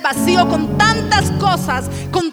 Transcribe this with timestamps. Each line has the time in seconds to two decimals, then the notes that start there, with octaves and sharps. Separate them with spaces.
0.14 E2 B2 A3 C#4
0.63 F#1 F#2 D3 G#3
1.12 E2 D3 F#3
1.62 F#1 E2 C#3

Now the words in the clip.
vacío con tantas cosas, con